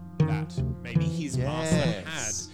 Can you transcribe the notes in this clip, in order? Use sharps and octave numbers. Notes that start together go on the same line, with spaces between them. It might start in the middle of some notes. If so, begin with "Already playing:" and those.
F#2 D3 D#3
D2 C3
F2 D3 E3
C#2 C3
D2 C3 F3
E3